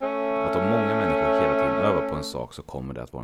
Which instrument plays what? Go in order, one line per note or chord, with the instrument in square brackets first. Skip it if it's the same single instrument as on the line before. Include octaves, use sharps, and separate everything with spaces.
[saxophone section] A3 C#4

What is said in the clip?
Att om många människor hela tiden övar på en sak så kommer det att vara